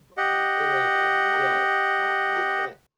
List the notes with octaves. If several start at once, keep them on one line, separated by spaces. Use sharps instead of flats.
G4 D#5 F#5